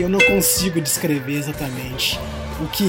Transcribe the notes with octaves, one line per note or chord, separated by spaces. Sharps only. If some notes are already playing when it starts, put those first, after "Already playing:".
B4 C7 E7